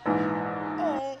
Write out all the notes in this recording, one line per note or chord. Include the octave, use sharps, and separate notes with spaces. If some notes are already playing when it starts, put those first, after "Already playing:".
A#1 G#2 E3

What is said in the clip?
all